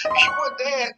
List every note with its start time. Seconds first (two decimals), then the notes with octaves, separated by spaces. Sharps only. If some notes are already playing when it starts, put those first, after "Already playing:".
0.05 D#5
0.11 C6
0.16 F#5
0.22 F#6
0.27 C#6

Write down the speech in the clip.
If you were that,